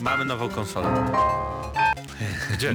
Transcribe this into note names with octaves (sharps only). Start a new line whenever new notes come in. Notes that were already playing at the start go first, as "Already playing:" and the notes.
E6 F6 C7
G3
D#1 A#1 C3 D#6
D1 D#5 G5 C6
A5 A#5 G6 D#7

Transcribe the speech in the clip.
Mamy nową konsolę. Gdzie?